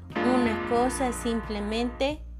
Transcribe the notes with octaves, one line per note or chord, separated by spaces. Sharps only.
F2 G#3 A#3 D4 F4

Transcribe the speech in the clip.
una cosa simplemente